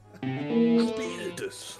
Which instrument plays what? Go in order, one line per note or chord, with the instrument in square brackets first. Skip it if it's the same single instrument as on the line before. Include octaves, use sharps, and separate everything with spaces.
[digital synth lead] C3
D3
[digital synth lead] E3 [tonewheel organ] A#3
[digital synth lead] A3
F3